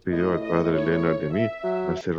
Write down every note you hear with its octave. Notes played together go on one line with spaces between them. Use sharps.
A2 D#5
D#5
C#5
E5
F#3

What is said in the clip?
pidió al padre Leonard y a mí hacer